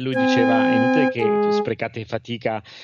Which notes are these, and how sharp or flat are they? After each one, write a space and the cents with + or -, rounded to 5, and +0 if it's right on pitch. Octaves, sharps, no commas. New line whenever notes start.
C4 -20 G#5 -35
G#3 +0 G#4 +0